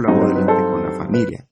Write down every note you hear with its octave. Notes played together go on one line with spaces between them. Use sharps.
G2 F#3 C4 D#4 D#5
C5
B4
A4 C5
B4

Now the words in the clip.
lo hago delante con la familia,